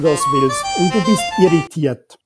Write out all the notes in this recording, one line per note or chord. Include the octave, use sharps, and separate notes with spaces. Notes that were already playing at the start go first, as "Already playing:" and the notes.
F3
C#6
C#6
D5
G5
C4
C5
F5
A5
G4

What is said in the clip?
das willst und du bist irritiert.